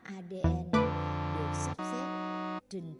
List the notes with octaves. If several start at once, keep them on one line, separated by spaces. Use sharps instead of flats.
E2 E3
F2 D3 A3 B4 D6
F#3 D#4